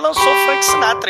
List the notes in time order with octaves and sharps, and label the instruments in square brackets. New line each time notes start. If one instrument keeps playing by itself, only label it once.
[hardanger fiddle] G4 [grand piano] B5 C#6
[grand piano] C6 D6